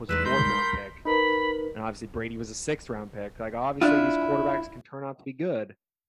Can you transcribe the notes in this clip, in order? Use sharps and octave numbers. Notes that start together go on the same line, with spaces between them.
E2 G3 G#3 D#4 B4 E6
A#4 B5 C6 G6
D#4 A#4 B4 B5
D4 E4 F4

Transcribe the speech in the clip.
was a fourth round pick. And obviously Brady was a sixth round pick. Like obviously these quarterbacks can turn out to be good,